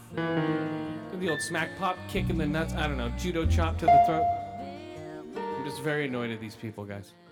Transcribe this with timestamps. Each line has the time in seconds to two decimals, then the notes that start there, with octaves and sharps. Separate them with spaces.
0.17 E3
0.37 D#3
1.28 A6
2.16 B1
3.44 E2 A#3
3.88 F5
5.36 A#4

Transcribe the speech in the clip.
Do the old smack pop, kick in the nuts, I don't know, judo chop to the throat. I'm just very annoyed at these people, guys.